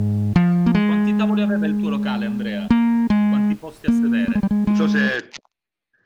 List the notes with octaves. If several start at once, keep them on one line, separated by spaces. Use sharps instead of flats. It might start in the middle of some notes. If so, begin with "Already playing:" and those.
Already playing: G#2
F3
A#3
G#3
A#3
G#3
A#3
A#3
G#3
G3
G#3
G#3